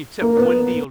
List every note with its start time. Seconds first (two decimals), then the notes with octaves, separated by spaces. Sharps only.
0.21 A#3
0.37 B3